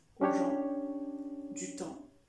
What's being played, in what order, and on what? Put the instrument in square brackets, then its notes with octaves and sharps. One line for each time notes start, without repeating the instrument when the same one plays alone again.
[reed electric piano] C#4 D4 G4 C#5